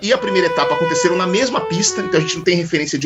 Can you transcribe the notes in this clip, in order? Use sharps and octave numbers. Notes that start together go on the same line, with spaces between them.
B4
A4
F#4